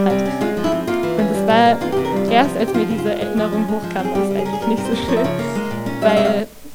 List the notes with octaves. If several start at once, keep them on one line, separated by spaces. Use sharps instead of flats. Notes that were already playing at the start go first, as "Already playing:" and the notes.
Already playing: G3
C3
C#4
G#3 F4
F3
E4
C4
A#3 F4
E3
C#4
G3
A#2
A#3
E3 F4
G4
C3
A#4
G3 F4
F3 E4
C3
C4
G4
F3 F4
C#3
F4
G#3
G#3
F3
C#4
G#3
F3
C4
G#4
G3 G4
C#3
G#4
C#4 A#4
G#4
G3 A#4
C3 A#4
C5
A#3
F3 C#5
E5
C#3 C#5
A#3
G#3
A#2
C#4
G3 E5
F5
C3 E5
F5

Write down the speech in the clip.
hat. Und es war erst, als mir diese Erinnerung hochkam, war das eigentlich nicht so schön, weil